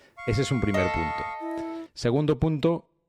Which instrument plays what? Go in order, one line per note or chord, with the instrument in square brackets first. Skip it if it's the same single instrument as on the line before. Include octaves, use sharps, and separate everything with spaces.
[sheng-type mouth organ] F5 C#6
[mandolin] A4 [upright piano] D#5 C#7
[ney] E4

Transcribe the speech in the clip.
Ese es un primer punto. Segundo punto,